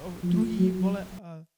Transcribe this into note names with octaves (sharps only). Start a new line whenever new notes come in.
F3
F#3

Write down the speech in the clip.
druhý vole, uh,